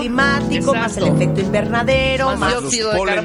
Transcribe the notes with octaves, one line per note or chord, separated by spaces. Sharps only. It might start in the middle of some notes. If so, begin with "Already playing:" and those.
B1 E3 F#3 A3 B3
G#3
A2 D#3 E3 F#3 C4
G1 C#3 E3 A3
D2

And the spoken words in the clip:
climático, más el efecto invernadero, Más, más, dióxido de pólenes.